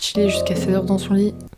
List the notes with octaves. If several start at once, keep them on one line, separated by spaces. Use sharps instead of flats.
F2 D5
D#5
C5 D5
C3 F3 G#3 B3